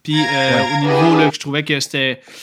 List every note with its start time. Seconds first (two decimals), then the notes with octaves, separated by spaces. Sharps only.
0.13 F5 A#5 G#6 A#6 D7
0.83 B3 D4 E4 G4 G#4 B4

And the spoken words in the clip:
Puis euh, au niveau là, que je trouvais que c'était.